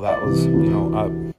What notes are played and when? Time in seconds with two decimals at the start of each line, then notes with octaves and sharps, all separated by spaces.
0.08 D5
0.23 C2 C3 E3
0.54 D2 C3 E3